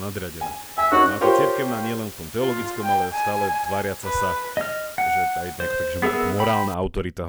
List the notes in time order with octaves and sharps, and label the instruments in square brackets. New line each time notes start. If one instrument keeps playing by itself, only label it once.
[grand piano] G#5
[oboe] E5 [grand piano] G#5
[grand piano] C#4 D#4 A#4 [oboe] F#4
[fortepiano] F4 G4 A#4 C5 C#5
[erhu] F4
G5
G#5
B4
[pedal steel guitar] D#5 F6
F#5
C5
B3 G#4 A#4 E5 E6
G5 B5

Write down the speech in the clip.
nadriadená. No a tá cirkevná nielen v tom teologickom, ale stále tváriaca sa že aj nejako tak, že ako morálna autorita.